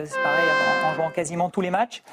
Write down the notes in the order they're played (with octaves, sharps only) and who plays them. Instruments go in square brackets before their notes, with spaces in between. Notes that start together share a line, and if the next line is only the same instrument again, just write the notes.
[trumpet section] G3 C4 F4 C5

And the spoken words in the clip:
c'est pareil, en, jouant quasiment tous les matchs.